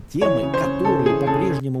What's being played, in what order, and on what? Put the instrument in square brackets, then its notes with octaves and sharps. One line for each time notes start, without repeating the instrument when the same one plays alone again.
[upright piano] E3 C#5
C#3
C5
C#3
C#3 A4
E3 G#4
C#3 A4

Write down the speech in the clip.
темы, которые по-прежнему